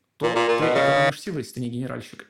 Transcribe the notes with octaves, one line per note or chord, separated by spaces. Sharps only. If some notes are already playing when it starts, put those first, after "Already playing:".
A#2
A#2
A#2
B2
C#3